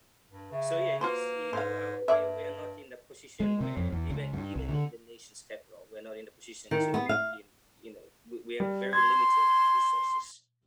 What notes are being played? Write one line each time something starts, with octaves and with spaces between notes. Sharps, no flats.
G2
C#3 E5
A#3 F4 F#4 B4 C5
G#2 C5 F5
G2 A#3 D5 E5
G#3
C3
F2
E2
C#2
G2
C2
D3
D#3
B3
F5
G3
C6 G#6